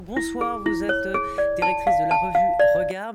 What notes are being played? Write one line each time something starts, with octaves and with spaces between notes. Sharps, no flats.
E4
G#4
E4
C#5
G#4
D5
A5
F5
A5
F5
D5